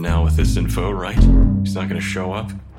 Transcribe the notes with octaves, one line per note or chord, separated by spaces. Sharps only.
D#2
G#1 A#2
F1 E2
G2